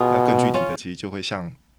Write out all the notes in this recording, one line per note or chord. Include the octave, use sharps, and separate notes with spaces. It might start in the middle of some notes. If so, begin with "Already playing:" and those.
Already playing: B2 F4 G#4
C#4 F4